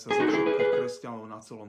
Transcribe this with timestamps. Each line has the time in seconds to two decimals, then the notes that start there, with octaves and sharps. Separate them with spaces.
0.11 G#4
0.20 D#4 F#4
0.28 A4
0.33 E4 G#4
0.46 G#4 B4
0.60 G#4 B4
0.73 G#4